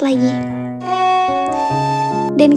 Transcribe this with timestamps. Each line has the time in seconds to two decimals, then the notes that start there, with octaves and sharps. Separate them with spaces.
0.14 B2
0.82 F#4
1.54 A5